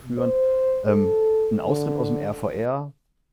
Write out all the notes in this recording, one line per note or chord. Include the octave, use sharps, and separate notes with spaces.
C5
A4
D3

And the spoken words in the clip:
führen. Ähm, ein Austritt aus dem RVR